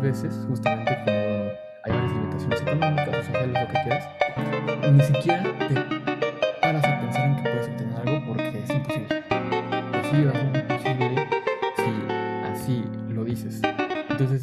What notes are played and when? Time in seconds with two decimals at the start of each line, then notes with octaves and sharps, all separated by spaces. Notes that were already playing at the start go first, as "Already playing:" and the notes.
Already playing: A2 G3 C4
0.66 D#5 G5
0.87 D5 F#5
1.07 C5 D#5
1.90 F#2 D3 F#3
2.51 A#4 D5
2.67 C5 D#5
2.82 D#5 G5
2.98 D5 F#5
3.13 A#4 D5
3.34 C5 D#5
3.55 D#5 G5
3.75 D#5 G5
3.91 D5 F#5
4.21 D5 F#5
4.36 C3 D#3 A3 D4
4.53 A4 C5
4.68 A#4 D5
4.83 C5 D#5
4.99 C5 D#5
5.14 C5 D#5
5.29 D#5 G5
5.44 F#4 A4
5.60 D#4 G4
5.76 D4 F#4
5.91 D#4
6.07 D4 F#4
6.22 A#4 D5
6.43 C5 D#5
6.63 D5 F#5
6.84 C3 F#3 A#3 D5 F#5
7.15 D5 F#5
7.45 A#4 D5
8.07 D#4
8.39 D#4
8.70 D4
8.89 D#4
9.11 D#4
9.31 A#2 F#3 C4 D#4 G4
9.52 F#4 A4
9.72 D#4 G4
9.93 D4 F#4
10.04 D4
10.13 D#4
10.35 D4
10.54 D#4
10.70 D4 F#4
10.85 D#4 G4
11.01 F#4 A4
11.17 G4 A#4
11.32 G4 A#4
11.47 A4 C5
11.62 G4 A#4
11.78 A2 F#3 C4 G4 A#4
12.09 F#4 A4
13.64 D#4 G4
13.79 D4 F#4
13.90 F#4
13.95 D#4
14.10 D4